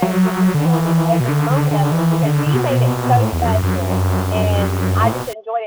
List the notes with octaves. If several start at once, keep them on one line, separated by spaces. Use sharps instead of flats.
F#3
D3
E3
B2
D3
D3
D3
E3
D3
D3
B2
A2
E2
F#2
F#2
A2
B2